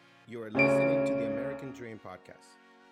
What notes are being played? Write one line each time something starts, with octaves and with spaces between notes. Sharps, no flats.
D2 C#3 C#4 C#5 D7